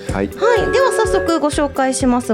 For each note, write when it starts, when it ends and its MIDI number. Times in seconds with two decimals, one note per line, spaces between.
0.42 1.37 66
0.42 1.37 69
0.42 1.37 73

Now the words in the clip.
はい。はい、では早速ご紹介します。